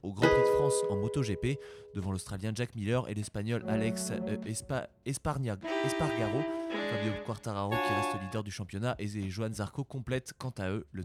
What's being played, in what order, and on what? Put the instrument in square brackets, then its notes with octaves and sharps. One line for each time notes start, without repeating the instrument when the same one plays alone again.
[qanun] G#4 B4 D#5
[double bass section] F#3 A3
[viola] D#4 G4 [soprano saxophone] E4
[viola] G#3 D4
[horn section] D4 F4 F#4 C#5 G#5 A5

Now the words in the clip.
au Grand Prix de France en MotoGP devant l'Australien Jack Miller et l'Espagnol Alex euh, Espargaro. Fabio Quartararo qui reste leader du championnat et Johan Zarco complète quant à eux le